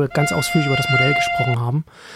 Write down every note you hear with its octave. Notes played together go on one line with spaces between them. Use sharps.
F5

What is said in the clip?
wir ganz ausführlich über das Modell gesprochen haben,